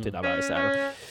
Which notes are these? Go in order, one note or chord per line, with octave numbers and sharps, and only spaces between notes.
C#4
C#4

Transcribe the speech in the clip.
Åtvidaberg. Och